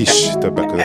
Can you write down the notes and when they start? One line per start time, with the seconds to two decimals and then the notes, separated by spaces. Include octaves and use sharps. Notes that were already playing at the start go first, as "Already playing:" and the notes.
Already playing: G#1
0.09 G#4
0.22 G#3 E4
0.33 F#4
0.56 D#4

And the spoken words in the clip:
Is, többek között.